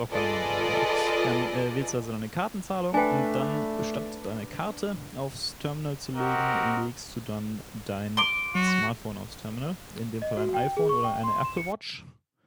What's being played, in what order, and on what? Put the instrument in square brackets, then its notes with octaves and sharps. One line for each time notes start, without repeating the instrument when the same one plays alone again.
[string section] F4 G#4 A4 B4 D5 D#5
[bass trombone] A3 [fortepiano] D4 B4 [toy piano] G5 G#5
[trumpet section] C4 F#4 G4 A#4 D#5
[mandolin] C6 D6
[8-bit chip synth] F#3 [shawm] F#4
[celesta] D#5
F#4
G5
G#4
C#6
G5
C6
E7
C#7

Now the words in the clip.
auch bei einer normalen, genau. Dann äh, wählst du also deine Kartenzahlung und dann statt deine Karte aufs Terminal zu legen, legst du dann dein Smartphone aufs Terminal. In dem Fall ein iPhone oder eine Apple Watch.